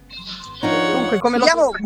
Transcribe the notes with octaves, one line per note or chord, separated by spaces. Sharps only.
F3 D4 D#4 C#5 F#5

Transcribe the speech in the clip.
Dunque, come spieghiamo,